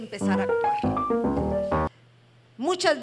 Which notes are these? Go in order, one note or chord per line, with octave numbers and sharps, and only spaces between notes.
G2
B4
A#4
G#5
G#1
D6
A#3
C#2
D#1
D5
D#2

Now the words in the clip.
empezar a actuar. Muchas